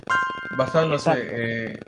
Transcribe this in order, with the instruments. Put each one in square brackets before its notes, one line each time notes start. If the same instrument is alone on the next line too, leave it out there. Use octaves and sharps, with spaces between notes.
[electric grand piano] C6 F6 G6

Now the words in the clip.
basándose eh,